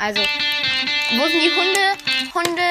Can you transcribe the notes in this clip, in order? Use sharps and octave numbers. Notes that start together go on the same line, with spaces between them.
D4
D4
C4
D4
C4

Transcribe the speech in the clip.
Also, wo sind die Hunde?